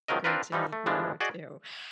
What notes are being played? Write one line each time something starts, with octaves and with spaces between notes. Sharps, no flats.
C#2 D#3 F3 F#3 A#4 D#5
C4 D4 F4 A#4 B4
E3 F3 G3 D#4
A3
G1 E3 F3 G#3 D4
F#4 G#4 D5 D#5